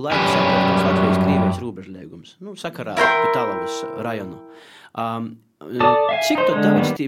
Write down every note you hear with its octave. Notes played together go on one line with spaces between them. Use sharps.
F#2 G3 C#4 G4 B4 G#5
E4 A#4 G5 C6
A4 D5 A5 D#6
E5 F5 G#5
D#4 C5
D3 G#3
D#3 G3 A#3 B3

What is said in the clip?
laiku sakortos Latvijas-Krīvijas robežliegums, nu, sakarā ar Pitalavas rajonu. Um, Cik daudz tie